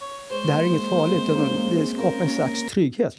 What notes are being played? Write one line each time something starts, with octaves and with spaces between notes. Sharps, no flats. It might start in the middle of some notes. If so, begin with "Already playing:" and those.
Already playing: C#5
G#3 C5
A#3
G#3
A#3
G#3 C4
A#3 C#4
G#3
A#3
G#3 C4
A#3 C#4 A#4
A#3 C#4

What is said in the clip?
det här är inget farligt. Utan det skapar en slags trygghet.